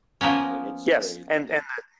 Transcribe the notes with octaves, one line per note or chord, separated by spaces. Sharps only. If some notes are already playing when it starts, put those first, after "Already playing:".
F3 A#3 B3 C#4